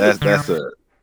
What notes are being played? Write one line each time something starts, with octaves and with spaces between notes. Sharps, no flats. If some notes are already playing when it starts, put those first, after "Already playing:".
D3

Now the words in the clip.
that's that's a